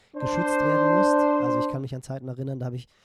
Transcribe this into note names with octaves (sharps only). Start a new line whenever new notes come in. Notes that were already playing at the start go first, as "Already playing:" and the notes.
D4 C5